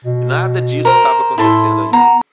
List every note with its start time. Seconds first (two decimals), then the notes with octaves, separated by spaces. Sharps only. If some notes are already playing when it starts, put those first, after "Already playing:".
0.04 B2
0.85 A#4 C5
1.38 A2 E4 A4 C6
1.93 B3 A#5